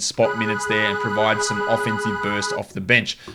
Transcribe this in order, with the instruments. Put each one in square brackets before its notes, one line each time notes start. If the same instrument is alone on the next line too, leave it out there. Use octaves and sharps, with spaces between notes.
[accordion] G#4 B5 F#6